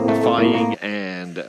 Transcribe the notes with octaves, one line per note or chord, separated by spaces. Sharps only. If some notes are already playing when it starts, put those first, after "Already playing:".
Already playing: A2 A#3 C4
A3
A3
A2 A#3
A2 A#3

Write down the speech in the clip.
defying and